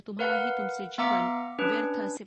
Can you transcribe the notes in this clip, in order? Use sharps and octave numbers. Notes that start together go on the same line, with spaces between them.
A#4 B4 F5 F#5
B3 E5 F5 A#5 D6 C#7
C#4 D4 B4